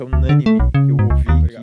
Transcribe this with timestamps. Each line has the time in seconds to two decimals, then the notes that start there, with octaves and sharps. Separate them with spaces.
0.13 D2
0.29 D3
0.46 A3
0.60 B1
0.75 C#3
0.99 G#2
1.10 C#2
1.29 D#2